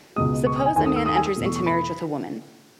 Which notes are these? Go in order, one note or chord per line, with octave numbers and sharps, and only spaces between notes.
C#2 B2 G#3 D#6
C#6
D#6
G#5
D#2 D#3 A3 G#5
D#6
E6
D#6
G#5
D#6
E2 B2 A3
C#6
C#6
B5